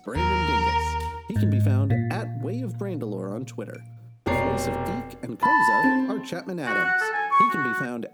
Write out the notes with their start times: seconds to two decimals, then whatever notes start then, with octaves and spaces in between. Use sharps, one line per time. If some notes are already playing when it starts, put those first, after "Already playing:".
0.16 D#2 A#4
1.36 G#2
1.90 A#2
4.26 F1 B2 C#5 D5 A#5 C7
5.43 A5 B5
5.84 C4
6.67 F#4
6.84 F#5
7.01 A4
7.13 G#5
7.31 C#6
7.50 F#4